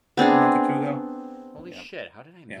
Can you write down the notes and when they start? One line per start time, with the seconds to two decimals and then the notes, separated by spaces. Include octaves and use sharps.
0.17 B3 C4 D4 G#4